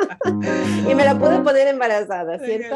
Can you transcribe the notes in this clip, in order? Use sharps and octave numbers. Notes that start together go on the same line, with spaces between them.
G#2
F#3 C4 D#4
G#2
F#3 C4 D#4
G#2
F#3 C4 D#4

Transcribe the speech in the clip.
y me la pude poner embarazada, ¿cierto?